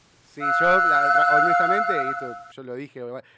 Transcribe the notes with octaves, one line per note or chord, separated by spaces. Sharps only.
F5 E6 F#6